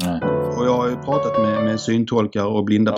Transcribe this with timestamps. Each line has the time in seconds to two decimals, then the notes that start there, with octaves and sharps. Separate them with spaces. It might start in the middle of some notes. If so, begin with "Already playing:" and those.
0.21 F2 D3 F#3 A3 B4
1.12 C#5
1.34 C#5
1.56 D5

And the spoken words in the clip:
Nej. Och jag har ju pratat med, med syntolkar och blinda Ja.